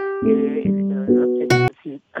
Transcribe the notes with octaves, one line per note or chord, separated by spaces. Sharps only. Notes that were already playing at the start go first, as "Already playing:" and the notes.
Already playing: G4
A3 C4
G3
B3 F#4
B2 F#4